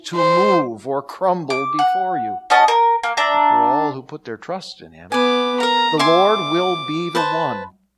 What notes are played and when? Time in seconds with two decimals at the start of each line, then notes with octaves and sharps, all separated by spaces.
0.15 C5
1.50 D6
1.79 F#5
2.50 C#4 F#4 D#5 A5
2.68 A#4
3.03 A#3
3.17 D4 E5 A#5
5.12 B3 B4 G#5 D6
5.60 A#4 F5 A#5
5.99 E5 G#5 C6 D6
7.15 B4 C5 A5